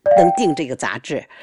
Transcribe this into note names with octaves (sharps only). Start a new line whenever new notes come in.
D5
F5
G5